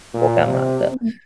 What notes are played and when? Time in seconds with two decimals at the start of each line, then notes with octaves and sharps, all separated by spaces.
0.14 A#2
0.46 C3